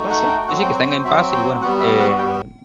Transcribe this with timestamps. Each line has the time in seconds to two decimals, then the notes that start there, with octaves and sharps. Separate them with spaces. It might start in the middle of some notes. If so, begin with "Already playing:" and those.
Already playing: A3 D#4 F#4
0.10 F#5
0.29 G5
0.48 F#3 C4 F#4 F#5
0.62 G5
0.90 C5
1.05 F#3 C4 F#4 E5
1.33 G5
1.62 G3 B3 F#4 F#5
1.80 E5
2.00 F#5
2.18 G3 B3 F#4 G5